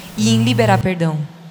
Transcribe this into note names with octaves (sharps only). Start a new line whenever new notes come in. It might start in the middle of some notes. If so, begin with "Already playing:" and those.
A#2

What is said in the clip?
e em liberar perdão.